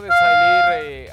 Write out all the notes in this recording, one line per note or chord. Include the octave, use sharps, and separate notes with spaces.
F5